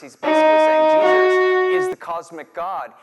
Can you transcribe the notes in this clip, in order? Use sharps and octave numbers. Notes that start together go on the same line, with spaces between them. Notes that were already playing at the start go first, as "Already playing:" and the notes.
D#4
F#4